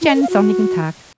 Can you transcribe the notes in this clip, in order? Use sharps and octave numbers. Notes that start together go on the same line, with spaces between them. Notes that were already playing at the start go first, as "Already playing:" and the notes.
E4
D#5
A#4
F5
F#4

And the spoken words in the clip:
dir einen sonnigen Tag.